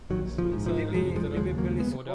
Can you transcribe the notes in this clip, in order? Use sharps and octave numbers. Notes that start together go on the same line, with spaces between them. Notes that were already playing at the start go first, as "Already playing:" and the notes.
A#1 D#3 F#3
F3
G#2
F3
F1 F3 G#3
F3 G#3
D#2 C#3 F3 G#3
F#3 A#3
G#3 B3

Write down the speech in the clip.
Slunce, kdyby, vítr, kdyby byli voda.